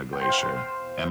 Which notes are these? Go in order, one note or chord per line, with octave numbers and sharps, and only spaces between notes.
G5
C5
F5
C6